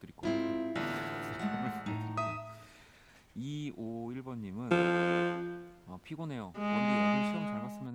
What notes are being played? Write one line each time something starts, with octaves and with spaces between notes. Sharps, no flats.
G#2 C4 E4 F4
A1 D3 A#3 B3
G#3 A3 F#5
A2 D#4
E5 D#6
F3
G#3